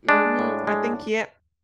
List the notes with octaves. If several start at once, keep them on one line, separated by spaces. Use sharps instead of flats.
G#3 D4
A2
G#3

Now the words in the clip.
Mm-hmm. I think, yeah,